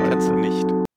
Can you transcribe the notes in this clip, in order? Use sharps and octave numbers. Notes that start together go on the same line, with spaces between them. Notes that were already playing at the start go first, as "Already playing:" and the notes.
Already playing: F#3 C4 D#4 F#4 A4 A5